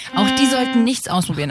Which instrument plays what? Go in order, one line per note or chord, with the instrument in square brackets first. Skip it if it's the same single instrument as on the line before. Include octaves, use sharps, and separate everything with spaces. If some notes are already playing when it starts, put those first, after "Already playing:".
[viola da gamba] C4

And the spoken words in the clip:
Auch die sollten nichts ausprobieren.